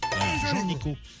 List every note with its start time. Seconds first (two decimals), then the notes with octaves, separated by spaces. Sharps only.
0.02 A5
0.12 D#5
0.21 A5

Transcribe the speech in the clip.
Ah. Jean Nicot.